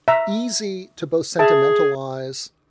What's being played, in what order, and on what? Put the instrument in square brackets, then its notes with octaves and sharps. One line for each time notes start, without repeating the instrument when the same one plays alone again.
[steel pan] E5 A#5
[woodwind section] G#4 [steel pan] E5 A5